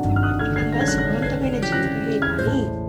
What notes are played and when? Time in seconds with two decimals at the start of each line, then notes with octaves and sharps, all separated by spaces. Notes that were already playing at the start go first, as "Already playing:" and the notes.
Already playing: F2 C3 D#3
0.16 F6
0.23 D#6 F#6
0.39 F6 G#6
0.56 G#6 C7
0.72 C2 C3 D#3 G#3 A#6
0.81 G#6
0.88 F#6 A#6
0.98 F#6 A#6
1.22 G#6 C7
1.72 C#2 C#3 G#3 C4 F#6 A#6
2.22 F6 G#6